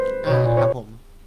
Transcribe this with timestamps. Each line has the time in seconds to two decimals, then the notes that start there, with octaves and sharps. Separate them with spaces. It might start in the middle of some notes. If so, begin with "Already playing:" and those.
Already playing: B4 C5
0.27 B2 C#5
0.46 A#2
0.57 C#5